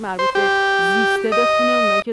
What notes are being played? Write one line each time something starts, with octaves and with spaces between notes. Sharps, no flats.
C5
G4
D#5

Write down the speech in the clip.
مربوط به زیسته بخونه اونایی که